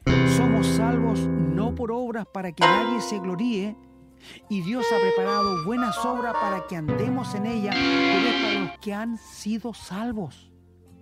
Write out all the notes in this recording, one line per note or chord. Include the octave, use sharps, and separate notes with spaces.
E2 C3
C4 F4 A#4 B4
A#4
D6
D#5 F5
A#3 C#5
B4
D#4 A#4 C#5 D5
A#2 C#3 F#3 B3
C#4 F4 G4 F5